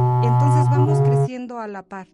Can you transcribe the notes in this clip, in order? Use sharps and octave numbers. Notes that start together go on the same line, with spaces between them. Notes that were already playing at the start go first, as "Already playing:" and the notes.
Already playing: B2
B2
B2
C#3